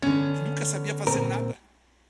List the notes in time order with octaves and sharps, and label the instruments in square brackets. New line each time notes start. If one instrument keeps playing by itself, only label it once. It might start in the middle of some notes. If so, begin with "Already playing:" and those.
[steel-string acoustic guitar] D3 B3 [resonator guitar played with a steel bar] C#4
[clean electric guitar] A#2 C4 A#4